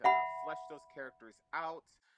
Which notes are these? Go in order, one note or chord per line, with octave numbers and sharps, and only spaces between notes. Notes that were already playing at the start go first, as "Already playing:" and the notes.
E5 F#5 B5